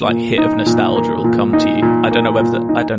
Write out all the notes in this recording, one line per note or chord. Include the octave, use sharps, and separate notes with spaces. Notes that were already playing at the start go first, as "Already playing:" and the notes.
Already playing: A#3
A#2
D#4
A#2
A#3
A#2
D#4
A#2
A#3
A#2
D#4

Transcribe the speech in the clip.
like hit of nostalgia will come to you. I don't know whether the, I don't